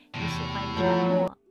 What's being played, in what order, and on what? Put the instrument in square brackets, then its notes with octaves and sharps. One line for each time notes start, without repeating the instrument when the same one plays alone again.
[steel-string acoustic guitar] E2 C3 [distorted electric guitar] A2
[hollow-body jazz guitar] F3 [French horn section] F#3 [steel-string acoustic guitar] A3